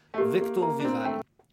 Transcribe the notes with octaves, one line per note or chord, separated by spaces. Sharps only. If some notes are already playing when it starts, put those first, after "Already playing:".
A3
A#3 G4
A#3
A#3 A#5
D4
C4
A3 G5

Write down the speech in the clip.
וקטור ויראלי.